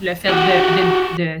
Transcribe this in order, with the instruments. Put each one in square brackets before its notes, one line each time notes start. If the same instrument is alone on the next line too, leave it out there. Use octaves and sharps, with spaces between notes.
[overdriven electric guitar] F#4 G4